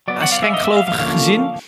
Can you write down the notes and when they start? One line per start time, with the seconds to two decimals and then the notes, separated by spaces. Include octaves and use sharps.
0.08 F#3 B3 D5
0.22 F#5
0.32 F5
0.43 E5
0.54 D#5
0.65 E5
0.76 F5
0.88 F5
0.99 D3 F3 A#3 C#4 F5